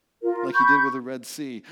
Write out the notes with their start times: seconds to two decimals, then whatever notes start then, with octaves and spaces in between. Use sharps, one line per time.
0.23 F4 A#4
0.54 B5 C#6 G6